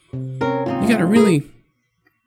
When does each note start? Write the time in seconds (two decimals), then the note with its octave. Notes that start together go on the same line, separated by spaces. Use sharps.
0.13 C3
0.41 C4 C#4 A#4 C#5
0.66 D#2 C4 D#4 F4
0.82 G#3 A3 F4
1.16 G#4 A#4 B4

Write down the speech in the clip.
you gotta really,